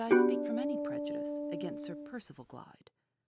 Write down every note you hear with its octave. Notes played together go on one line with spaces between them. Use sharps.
B3 D4 F#4 G4